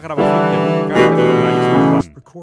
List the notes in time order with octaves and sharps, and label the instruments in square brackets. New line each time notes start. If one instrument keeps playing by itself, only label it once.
[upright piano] D3 G3 D4 G4 [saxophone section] E3
[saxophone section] B2 [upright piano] E3 A3 D4 G4
[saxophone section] B2
[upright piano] C#3 E3 A3